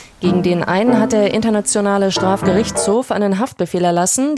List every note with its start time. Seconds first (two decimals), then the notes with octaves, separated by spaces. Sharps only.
0.24 G2 G3 A#3
0.87 C3 B3 C4 A4 B4
2.16 A1 A4 B5 F6
2.42 D#2 G#2 G3 B3 E4
2.75 F#4 A4 A#4 D5 E5 G#5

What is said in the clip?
Gegen den einen hat der Internationale Strafgerichtshof einen Haftbefehl erlassen.